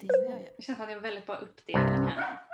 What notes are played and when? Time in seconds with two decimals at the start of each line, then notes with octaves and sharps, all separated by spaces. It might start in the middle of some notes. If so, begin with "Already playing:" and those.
0.09 B4 C5
1.74 C2 G2 C3